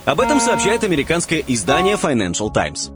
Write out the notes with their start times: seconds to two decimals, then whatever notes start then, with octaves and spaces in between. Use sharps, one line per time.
0.19 A#3
1.68 F#4